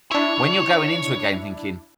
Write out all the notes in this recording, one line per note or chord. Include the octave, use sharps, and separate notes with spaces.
D4 E4 C#5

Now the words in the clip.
When you're going into a game thinking